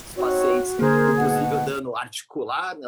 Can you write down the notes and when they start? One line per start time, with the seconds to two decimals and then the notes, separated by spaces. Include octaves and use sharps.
0.17 C4 D#4 F#4 C#5
0.79 D3 A#3 G#4 A#4 C5
1.18 G#2 B2 F#5